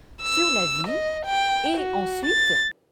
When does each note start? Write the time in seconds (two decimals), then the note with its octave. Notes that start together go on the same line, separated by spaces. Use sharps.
0.23 E6
0.87 D#5
1.25 G5
1.77 F#4
2.26 A6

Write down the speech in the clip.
sur la vie et ensuite